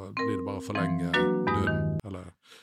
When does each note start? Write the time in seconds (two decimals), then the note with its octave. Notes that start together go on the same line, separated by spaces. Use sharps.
0.17 C4 A#4
0.75 E3 F3 C4
1.14 F#3 A#3 D4 F#4 B4
1.47 E2 G2 G#3 D#6
1.67 D#3